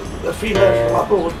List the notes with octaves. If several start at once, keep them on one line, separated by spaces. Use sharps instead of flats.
A#2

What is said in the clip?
da fila de um lado para o outro.